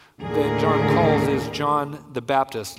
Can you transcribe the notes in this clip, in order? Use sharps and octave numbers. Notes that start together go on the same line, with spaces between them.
D#2 A2 D3 G#4 A#4